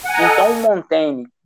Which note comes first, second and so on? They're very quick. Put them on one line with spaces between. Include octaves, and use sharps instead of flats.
F#5 G#5 A#5 D#5 A4